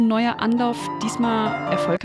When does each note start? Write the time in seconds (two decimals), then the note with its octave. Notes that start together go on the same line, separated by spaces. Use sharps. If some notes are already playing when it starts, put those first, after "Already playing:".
Already playing: F3 A#5
0.13 G1
0.24 A5
0.34 F2
0.57 D3 A#5
0.78 F3 B5
1.00 G1 C6
1.23 F2 A#5
1.45 D3 F5
1.67 F3 D5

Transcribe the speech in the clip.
ein neuer Anlauf diesmal Erfolg